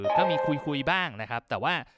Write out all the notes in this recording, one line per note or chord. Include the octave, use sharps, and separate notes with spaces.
D#5
G#5
A5
C5